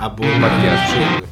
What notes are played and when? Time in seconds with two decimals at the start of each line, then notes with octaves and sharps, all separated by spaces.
0.23 C#3
0.40 B1
0.68 G4
0.89 B3 F4
1.00 D#3 F3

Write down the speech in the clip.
A ból I potrafi być makijaż. przyjemny.